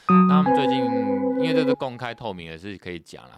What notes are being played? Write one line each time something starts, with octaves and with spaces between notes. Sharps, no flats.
F#3 D#6
C4 B4 G#5